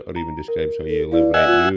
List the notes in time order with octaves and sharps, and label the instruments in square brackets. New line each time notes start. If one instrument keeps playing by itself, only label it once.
[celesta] A#5
A#4
[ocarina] A4
[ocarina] E4 [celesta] B4 D5 F5
[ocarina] D#5 [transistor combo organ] E5 F#5 G#5
[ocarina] F4